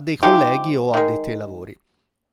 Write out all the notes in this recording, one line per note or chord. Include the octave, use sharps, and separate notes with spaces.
C3 F3 G#3 D#4 G4
D#3 G#3